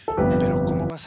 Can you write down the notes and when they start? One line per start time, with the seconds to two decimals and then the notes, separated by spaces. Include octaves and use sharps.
0.08 A4
0.17 G1 F2 C3 G3 B3 G4 B4